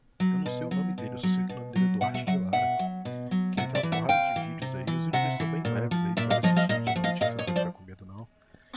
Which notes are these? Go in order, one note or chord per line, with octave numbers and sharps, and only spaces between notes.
F#3
B2
F#3
B2
F#3
B2
F#3
B2 E5 F#5
E5 F#5
F#3 E5 F#5
B2 E5 F#5
F#3
B2
F#3
C3 E5 F#5
D5 E5
E3
E5 F#5
C3 F5 G5
E3
C3
E3
C3 E5 F#5
E3
A#2
F3
A#2 D5 E5
D#5 F5
F3 C#5 D#5
D#5 F5
A#2 D#5 F5
E5 F#5
F3
D#5 F5
A#2 D#5 F5
C#5 D#5
F3
C5 D5